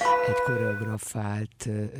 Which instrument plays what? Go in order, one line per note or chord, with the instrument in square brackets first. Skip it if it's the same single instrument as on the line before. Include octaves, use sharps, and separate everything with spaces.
[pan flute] B4 [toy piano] F5 B5